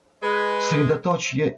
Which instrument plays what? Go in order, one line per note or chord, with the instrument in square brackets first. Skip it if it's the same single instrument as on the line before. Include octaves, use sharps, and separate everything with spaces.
[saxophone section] G#3 [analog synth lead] B4